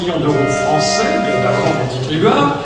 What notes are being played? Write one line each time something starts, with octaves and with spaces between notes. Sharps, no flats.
G3 D#5 F5